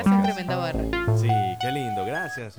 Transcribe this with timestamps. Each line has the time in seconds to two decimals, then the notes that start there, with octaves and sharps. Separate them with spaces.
0.06 G3
0.24 G5
0.48 C3
0.74 A1
0.93 F4
1.08 A2
1.29 F#5
1.61 F#5
2.15 G#6